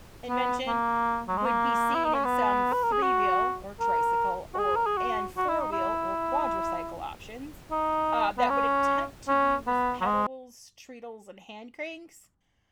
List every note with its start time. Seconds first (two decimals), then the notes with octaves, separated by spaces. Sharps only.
0.29 B3
0.67 A#3
1.28 F#3
1.37 G#3
1.46 A#3
1.95 E4
2.05 D#4
2.14 C#4
2.25 B3
2.73 B4
2.83 A#4
2.93 G#4
3.03 F#4
3.80 A#4
4.54 F#4
4.59 G#4
4.76 A#4
4.86 G#4
4.98 F#4
5.37 F#4
5.48 E4
5.60 D#4
5.72 E4
7.72 D#4
8.38 B3
8.50 C#4
9.28 C#4
9.67 B3
10.01 F#3
10.06 G#3